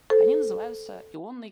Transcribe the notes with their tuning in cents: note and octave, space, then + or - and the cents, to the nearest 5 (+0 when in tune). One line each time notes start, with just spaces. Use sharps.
A4 +0 C5 +0